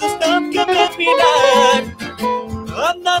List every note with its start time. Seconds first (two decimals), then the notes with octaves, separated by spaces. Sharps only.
0.01 G#4
0.57 G#4
0.68 F#4
0.78 G#4
1.06 B4
1.13 C#5
1.22 B4
1.34 B4
1.43 C#5
1.51 B4
2.23 B4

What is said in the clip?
están que me miran. Anda,